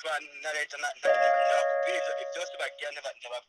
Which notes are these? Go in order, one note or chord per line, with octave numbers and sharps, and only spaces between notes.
C#5 D#5 F5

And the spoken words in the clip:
na leta ntibakubwira byose bagira